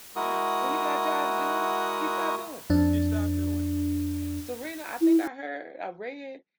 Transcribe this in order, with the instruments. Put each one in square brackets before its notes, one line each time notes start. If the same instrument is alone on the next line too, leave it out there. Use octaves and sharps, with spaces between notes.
[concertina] G#3 E4 F#4 A#4 F#5 D#6
[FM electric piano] F2 D4
[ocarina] E4